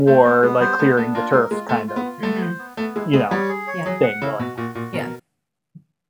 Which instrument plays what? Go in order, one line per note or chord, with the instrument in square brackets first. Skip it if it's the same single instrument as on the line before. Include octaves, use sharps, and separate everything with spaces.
[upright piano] A3 [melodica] C5
[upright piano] A#3 [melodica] B3
[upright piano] G#3 [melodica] B3
[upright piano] G3 [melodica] C5
[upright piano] A3 [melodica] B3
[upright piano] A3 [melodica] D4
[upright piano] A#3 [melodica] F4
[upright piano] G#3 [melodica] A#4
[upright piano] G#3 [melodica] F4
[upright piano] A3 [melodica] F4
[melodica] F4
[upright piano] B3
[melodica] F4
[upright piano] A3 [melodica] B3
[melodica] C5
B3
[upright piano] A3 [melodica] B3
[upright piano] G#3 [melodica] E4
[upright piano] G#3 [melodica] B3
[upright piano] G3 [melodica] C#5
[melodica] G#4
C#5
[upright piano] F#3 [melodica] G#4
[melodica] F#5
[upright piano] C#3 [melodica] E4
[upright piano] B2 [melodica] F#4
[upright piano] A#2 [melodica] F#4
[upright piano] A#2 [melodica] F#4
[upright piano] B2 [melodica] A#4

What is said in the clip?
war like clearing the turf kind of hmm you know Yeah. thing going on. Yeah.